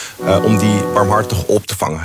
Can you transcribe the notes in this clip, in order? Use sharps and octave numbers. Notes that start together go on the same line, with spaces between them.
B2 F3 D4 F#4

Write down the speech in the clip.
uh, om die barmhartig op te vangen.